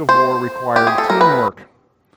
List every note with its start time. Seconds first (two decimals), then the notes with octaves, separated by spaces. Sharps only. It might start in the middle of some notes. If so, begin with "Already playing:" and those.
0.09 C5
0.76 G4
0.87 G#4
0.98 A4
1.10 A#4
1.21 B4